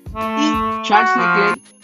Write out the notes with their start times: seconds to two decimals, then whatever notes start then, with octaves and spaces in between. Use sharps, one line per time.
0.15 A3
0.92 F#4
1.18 F3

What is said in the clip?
y Charles Leclerc